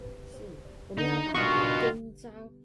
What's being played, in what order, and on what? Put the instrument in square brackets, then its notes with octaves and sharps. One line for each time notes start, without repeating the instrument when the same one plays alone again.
[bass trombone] D3 [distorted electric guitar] D#4
[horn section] G2 D#3 F4 [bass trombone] D4 [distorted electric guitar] F#4 D#5 [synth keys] C#6